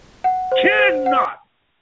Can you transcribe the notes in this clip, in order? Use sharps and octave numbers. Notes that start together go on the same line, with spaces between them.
F#5
C5
C5
F#5